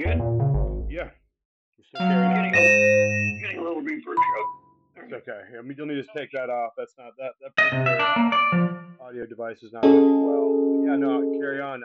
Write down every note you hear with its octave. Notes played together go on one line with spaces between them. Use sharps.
E2
A#2
C#3
G#1
F#3 F5
G#2 C5 A#6 D#7 E7
B5
D#5
C3
E5
D4
A#3
D5
F3
C#4 F#4 G#4 A4 D#5